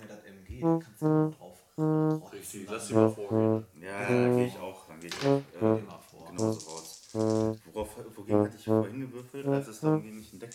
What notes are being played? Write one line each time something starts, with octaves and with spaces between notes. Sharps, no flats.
E3
D#3
D#3
A2
A2
B2
C#3
A2
A2
A2
G#2
A2
C#3
D#3